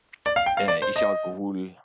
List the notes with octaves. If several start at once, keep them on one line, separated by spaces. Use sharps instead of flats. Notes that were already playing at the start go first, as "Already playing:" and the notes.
D5
F5
G5
F5
D5
C5
D#5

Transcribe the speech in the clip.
ikke alkohol